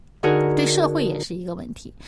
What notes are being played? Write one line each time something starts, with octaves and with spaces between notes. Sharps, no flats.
D3 D#4 F#4 G#4 A#4